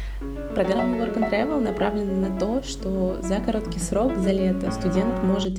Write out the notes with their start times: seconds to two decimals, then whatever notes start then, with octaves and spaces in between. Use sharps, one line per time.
0.21 C#3
0.36 D4
0.50 A3
0.64 F#3
0.79 E5
0.93 A4
1.07 G#3
1.22 E5
1.36 A3
1.51 A3
1.65 G#4
1.80 G#4
1.94 G#3
2.08 C#4
2.23 E4
2.37 E4
2.51 C#3
2.66 C#3
2.80 A3
2.94 C#3
3.08 E4
3.24 E4
3.38 B2
3.51 A3
3.66 E3
3.81 E3
3.95 A3
4.09 E4
4.23 G#3
4.38 C#4
4.52 C#4
4.67 A2
4.81 C#4
4.95 F#3
5.10 F#3
5.24 F#3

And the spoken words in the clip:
Программа Work and Travel направлена на то, что за короткий срок, за лето, студент может